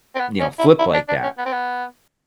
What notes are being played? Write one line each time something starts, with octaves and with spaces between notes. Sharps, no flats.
C4
B3
C#4
E4
E4
D4
D4
C#4
B3
C4
B3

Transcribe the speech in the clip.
you know flip like that